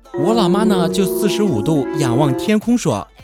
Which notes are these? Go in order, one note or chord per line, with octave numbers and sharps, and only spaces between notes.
F#3 F4
F4
F#3
F#4
E3 A#4
A3 F#4
F4
C#4 F4
C#4
E4 F#4
F3 G4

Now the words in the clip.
我老妈呢，就四十五度仰望天空说：